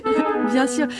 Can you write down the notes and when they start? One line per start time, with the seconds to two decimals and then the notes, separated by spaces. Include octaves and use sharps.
0.05 A4
0.15 D#4
0.25 G#4
0.35 B3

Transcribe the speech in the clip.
Bien sûr.